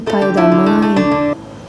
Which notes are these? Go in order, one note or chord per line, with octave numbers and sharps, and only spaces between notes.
A3 A4
D3 G4
A3 E4
D3
A3
A3
D3 D4
D3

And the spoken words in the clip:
pai ou da mãe,